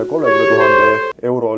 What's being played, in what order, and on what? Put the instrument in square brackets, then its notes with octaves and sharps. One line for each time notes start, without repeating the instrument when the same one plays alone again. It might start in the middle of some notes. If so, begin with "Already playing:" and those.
Already playing: [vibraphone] F#4
G#4
[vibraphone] G4 [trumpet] C#5
[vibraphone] G4
A4
[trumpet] C5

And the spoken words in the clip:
kolmekümne tuhande euro